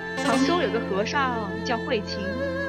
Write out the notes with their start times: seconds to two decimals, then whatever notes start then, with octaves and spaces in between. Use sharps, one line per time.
0.17 C4
0.25 C#4
0.32 C4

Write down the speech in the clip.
：“杭州有个和尚叫慧琴，